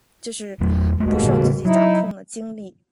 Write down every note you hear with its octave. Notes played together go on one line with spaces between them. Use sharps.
E2 F#3 A3
D#1 D#2 G#2 B2 G#3 A3
A2 C#3 G3
F#3 D#4 E4